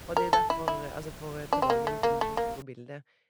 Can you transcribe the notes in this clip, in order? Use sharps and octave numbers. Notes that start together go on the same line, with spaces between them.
A#4
A4
E4
E4
D4
C4
A#3
A3
A#3
A3
A#3